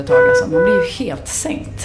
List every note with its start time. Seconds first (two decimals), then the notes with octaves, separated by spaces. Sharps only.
0.09 B4
0.52 B4